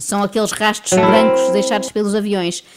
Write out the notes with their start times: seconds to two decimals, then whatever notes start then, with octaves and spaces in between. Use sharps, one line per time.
0.92 F#3
0.97 A3
1.03 E4
1.08 A#4
1.14 C4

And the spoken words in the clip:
São aqueles rastros brancos deixados pelos aviões.